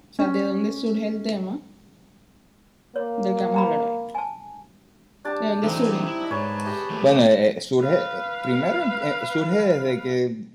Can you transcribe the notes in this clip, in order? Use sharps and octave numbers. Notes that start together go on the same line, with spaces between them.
C#4
A#3 C#5
G5 A#5 B5
G#5 A5
D4 G4 A5
D3 E3 A3 C4 D#4 D#5 E5
E4
G#2 G#4 B4 C#5 A5
G4 D#5
G3 A3 A#3
B4 F5